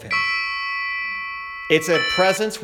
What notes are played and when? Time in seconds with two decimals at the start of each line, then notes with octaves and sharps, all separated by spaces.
0.11 C#6 E6 B6 D7
1.94 E6 A6 D7 F#7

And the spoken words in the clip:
Him. It's a presence